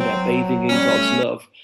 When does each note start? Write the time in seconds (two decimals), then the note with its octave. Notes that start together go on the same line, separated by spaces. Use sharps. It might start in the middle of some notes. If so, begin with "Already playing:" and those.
Already playing: F#3 C4
0.70 G3 C#4
0.93 A3